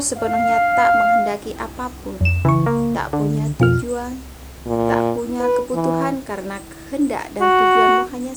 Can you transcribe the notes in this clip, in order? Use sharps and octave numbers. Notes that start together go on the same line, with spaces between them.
F5
F2 E7
C#3 E3 C#6
A#3
D3
F2 B2 F4 F6
A#2
B4
E3
F#4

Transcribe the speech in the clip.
sepenuhnya tak menghendaki apa pun, tak punya tujuan, tak punya kebutuhan karena kehendak dan tujuanmu hanya